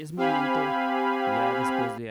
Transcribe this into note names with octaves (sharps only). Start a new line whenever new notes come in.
C4 G4 F5 G#5 B5